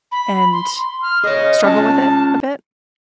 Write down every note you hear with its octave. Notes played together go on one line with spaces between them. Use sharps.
B5
C6
F6
G#4 C#5 D#5
C#4 F4 A5